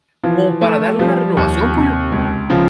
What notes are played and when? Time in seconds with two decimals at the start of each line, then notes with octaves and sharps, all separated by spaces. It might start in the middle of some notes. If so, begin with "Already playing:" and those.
0.23 E3 F3 F4
0.61 A3
0.99 F3 G3 F4
1.37 D#2
1.74 C3
2.12 C#2
2.50 C#3 F3 F4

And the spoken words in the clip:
como para darle una renovación, pollo.